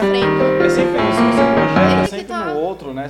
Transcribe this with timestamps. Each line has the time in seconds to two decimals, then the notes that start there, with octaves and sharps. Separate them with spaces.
0.02 G3
0.22 D#3
0.40 C4
0.60 F4
0.79 F3
0.98 A2
1.17 A#3
1.37 C#4
1.57 D#3
1.76 F#2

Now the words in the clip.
sofrendo. É sempre Exato. isso, você projeta Ele sempre tá- no outro, né?